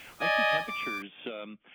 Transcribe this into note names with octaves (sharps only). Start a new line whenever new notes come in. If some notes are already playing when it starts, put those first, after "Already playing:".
D5 D#5 G#5 D#6
D6